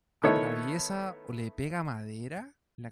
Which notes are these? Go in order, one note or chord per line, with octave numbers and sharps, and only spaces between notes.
D#3 A3 B3 E4 C#5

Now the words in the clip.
atraviesa o le pega madera, la